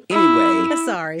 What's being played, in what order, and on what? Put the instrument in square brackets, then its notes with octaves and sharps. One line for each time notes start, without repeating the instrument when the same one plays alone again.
[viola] E4